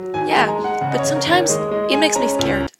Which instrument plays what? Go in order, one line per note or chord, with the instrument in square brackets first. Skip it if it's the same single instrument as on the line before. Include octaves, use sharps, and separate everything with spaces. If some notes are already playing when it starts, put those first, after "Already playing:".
Already playing: [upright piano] F#3
D#2 G#5
G#5
G#3
A#5
G#3
F#5
C#3 F#5
D#5
C#5
C#3
A#4
D#2
C#5
G#3 D#5
G#3 D#5
G#3 G#5
C#4 A#5
C#2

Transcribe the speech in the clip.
Yeah, but sometimes it makes me scared